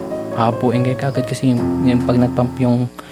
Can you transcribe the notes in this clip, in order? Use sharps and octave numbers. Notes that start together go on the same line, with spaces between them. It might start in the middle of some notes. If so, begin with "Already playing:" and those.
Already playing: A1 A2 F#3
D#5
C#5
C5
C#5
D#5
F2 C3 F3